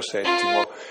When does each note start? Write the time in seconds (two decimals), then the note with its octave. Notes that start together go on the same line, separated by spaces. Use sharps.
0.24 F4